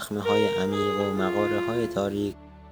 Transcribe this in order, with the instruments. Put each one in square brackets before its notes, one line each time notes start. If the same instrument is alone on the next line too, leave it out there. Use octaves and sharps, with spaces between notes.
[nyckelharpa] A#4
G#4
F4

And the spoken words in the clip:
های عمیق و های تاریک